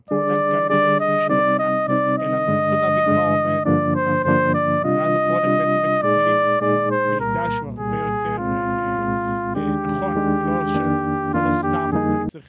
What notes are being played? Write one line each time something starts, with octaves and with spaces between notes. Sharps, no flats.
D3 G3 D4 G#4 D5
D3 G3 D4 G#4 D5
D#5
C3 G3 C4 D#4 D5
D#5
C3 G3 C4 D#4 D5
D#5
G2 D3 G#3 D4
G2 D3 G#3 D4
G2 D3 F3 A#3 D4 D5
C5
G2 D3 F3 A#3 D4 C5
D5
C3 G3 D4 F4 D#5
C3 G3 D4 F4
A#2 G#3 D#4 G#4 D5
A#2 G#3 D#4 G#4 D5
C5
C2 A#2 G3 A#3 A#4
C2 A#2 G3 A#3 G#4
C2 A#2 G#3 C4 F4
C2 A#2 G#3 C4
D#2 D#3 G#3 D4 G4
D#2 D#3 G#3 D4
F2 D#3 A#3 D4
F2 D#3 A#3 D4 F4
G4
F2 D3 G3 A#3 D#4 G#4